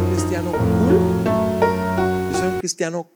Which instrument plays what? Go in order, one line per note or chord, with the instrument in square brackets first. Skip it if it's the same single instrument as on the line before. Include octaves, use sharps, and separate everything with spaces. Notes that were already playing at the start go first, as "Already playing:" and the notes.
Already playing: [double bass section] F#2 [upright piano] F3 D#4
[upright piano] D#4
[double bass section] F2 A2 [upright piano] A#4
[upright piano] F#3
[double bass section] F#2 [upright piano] A3
[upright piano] A#4
F#4
F#4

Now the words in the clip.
un cristiano cool. Yo soy un cristiano